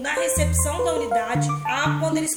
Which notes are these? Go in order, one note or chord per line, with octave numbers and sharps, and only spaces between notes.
G6
C5
E2
C6
B4
A#4
F5
D3
D6
A5
D3
D#4